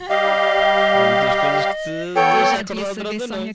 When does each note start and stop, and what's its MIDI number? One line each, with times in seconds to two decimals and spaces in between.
0.10 1.71 55
0.10 1.71 67
0.10 2.03 75
0.10 1.71 77
2.16 2.54 59
2.16 2.54 69
2.16 2.54 73
2.16 2.55 79